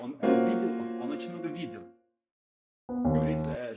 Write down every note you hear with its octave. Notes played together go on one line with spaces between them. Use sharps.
A#3 C#4 F4 F#4 C5
B3
D#2